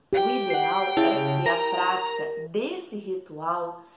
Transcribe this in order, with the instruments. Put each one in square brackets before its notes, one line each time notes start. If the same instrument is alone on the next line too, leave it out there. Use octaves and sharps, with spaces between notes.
[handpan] G4 [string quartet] G5
[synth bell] F#5 C7
[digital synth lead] C#3 [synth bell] E4 A5 F7
[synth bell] A#4 A#6 [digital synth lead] A#5